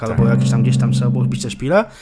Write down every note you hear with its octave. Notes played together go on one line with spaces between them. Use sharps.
C3 G3 A3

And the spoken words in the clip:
Tak. albo jakiś tam gdzieś tam trzeba było bić te szpile,